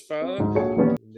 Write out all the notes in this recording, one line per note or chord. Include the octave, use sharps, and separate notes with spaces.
C4
D2 G#2
A#1 F#4 G#4 A4 C#5 C#7
D#2 A#2 E3 G3 B3 C#4